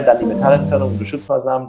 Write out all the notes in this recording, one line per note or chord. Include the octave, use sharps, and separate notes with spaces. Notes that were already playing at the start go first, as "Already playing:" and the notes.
A#3
G3
D#3
G2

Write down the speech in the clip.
dann die Metallentfernung und Schutzmaßnahmen,